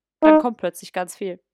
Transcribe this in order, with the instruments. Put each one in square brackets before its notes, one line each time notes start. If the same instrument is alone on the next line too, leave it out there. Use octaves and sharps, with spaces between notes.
[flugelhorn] D#4